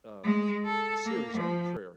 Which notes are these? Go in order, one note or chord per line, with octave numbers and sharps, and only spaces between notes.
G#3
A4
A#3
F3